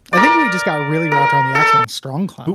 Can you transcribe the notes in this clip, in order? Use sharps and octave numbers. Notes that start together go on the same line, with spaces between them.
A#4 D5
A#4
A4